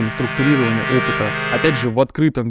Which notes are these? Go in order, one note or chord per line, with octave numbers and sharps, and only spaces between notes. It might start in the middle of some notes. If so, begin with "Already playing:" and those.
Already playing: C3 D#3 G#3
G4 A#4
G4 A#4
G#4 C5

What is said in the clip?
или структурирование опыта. Опять же, в открытом